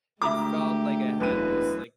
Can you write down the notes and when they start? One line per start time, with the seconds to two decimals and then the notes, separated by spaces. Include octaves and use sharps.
0.22 D2 G#3 A3 G4 E5 A#5 D6
1.20 E1 F#2 B4 D#7